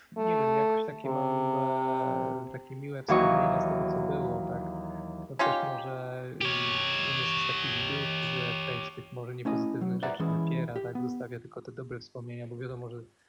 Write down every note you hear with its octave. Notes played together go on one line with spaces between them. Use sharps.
A3
C3
D#2 E3 F#3 D#5 C#6
C#4 D#4 F4 G4
G4 C#5
A3 C#4 E4 D#5
F#3
B4 C5 D5 E5 F#5 A#5
E3 G#3 C#4 E4 G#4
G4
B3